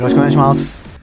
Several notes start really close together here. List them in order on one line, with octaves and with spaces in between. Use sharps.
F#4 C#4 A#3 E4 D3